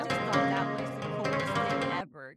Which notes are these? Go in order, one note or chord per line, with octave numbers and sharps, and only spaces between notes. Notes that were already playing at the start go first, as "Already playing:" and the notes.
Already playing: C3 A#3
F3 G#3 C4
C#3 A#3
G#3
C3
D#3 G#3
C#3 C4
C#4
C4
G3
A#3
C#3 C4
C4